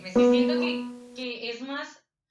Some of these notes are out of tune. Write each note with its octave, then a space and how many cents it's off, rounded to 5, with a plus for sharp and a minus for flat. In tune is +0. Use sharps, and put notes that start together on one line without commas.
B3 -15